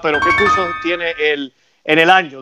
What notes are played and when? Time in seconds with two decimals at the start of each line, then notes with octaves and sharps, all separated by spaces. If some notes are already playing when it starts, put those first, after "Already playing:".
0.14 G6
0.22 C#6
0.30 C#7
0.38 A6
0.46 D#6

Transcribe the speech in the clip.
Pero ¿qué cursos tiene el, en el año?